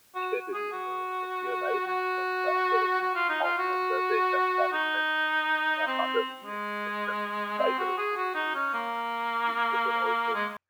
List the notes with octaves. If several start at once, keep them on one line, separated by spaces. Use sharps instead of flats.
F#4
G#4
F#4
F#4
F#4
F4
D#4
F4
F#4
D#4
C4
G#3
C4
F#4
G#4
F#4
D#4
C#4
A#3
G#3